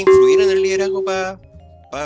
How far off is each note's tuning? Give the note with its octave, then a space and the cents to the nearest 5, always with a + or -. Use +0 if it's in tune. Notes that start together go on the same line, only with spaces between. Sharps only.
G4 -45